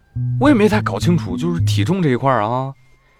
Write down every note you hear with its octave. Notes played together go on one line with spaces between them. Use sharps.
B2
A2
A2
A2
B3
G#2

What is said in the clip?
我也没太搞清楚，就是体重这一块啊，